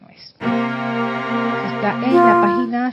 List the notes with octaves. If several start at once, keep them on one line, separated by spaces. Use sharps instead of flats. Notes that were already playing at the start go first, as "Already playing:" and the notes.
C3 A#3
F4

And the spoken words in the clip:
no es. está en la página